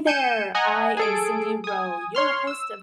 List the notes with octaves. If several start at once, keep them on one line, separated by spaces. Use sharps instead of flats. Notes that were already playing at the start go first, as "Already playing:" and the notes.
G#5 G6 C#7 D#7 E7
D#5 F#5 G#5 A#5
G#4 A4 D7
G#5 D#6
C#5 C6 F6
E6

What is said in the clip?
there, I am Cindy Rowe, your host of